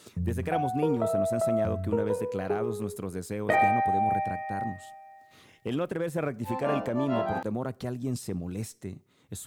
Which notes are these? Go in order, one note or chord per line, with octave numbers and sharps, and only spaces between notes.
F2
F#5
A#4
E5
E5
F#2
A#4
B4
G#4
D#5 G5
C4 A5
G3 A3 C4 D#4 D5 F5
F3
D4 E4 D5
A#2 G3 A#3 F4 E5 F5
C3 F3 G#4 G5